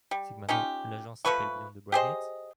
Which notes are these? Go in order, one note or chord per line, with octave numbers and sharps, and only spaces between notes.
G3
C#4 D#4 F4 G4
F3 A3 B4 C#6
G4 G#4 C5 D#5